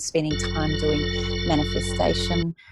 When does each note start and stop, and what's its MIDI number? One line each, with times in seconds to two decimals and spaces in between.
0.31 2.42 31
0.31 2.42 42
0.31 2.42 54
0.31 2.42 65
0.31 2.42 69